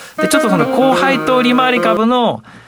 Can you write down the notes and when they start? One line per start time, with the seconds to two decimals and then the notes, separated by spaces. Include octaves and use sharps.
0.18 D#4
0.33 D#4
0.49 C#4
0.59 A#3
0.65 C4
0.81 D#3
0.92 F3
1.02 F#3
1.13 D#3
1.77 F3